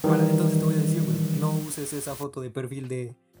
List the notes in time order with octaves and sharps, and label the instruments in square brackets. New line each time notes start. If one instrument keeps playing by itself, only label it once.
[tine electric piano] D#3 E3 G3